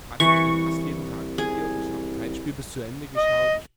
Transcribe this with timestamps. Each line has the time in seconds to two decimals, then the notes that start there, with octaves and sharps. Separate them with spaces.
0.20 C2 E3 C#6
1.38 G#4
3.17 D#5